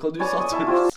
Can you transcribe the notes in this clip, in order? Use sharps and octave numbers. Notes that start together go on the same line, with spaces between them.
B4 C#5 D5 G#5
C6 C#6 D#6
E4 E5 A5
F4 G4 C5 D5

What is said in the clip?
hva du sa, Truls?